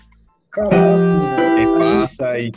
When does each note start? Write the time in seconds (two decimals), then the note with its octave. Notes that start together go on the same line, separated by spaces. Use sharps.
0.71 F3 G4 D#5 F#5
1.38 E4 B4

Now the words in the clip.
Cara, assim, velho. Quem passa gente...